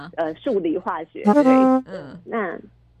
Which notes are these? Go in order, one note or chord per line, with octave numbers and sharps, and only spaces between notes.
G#3
D4
C4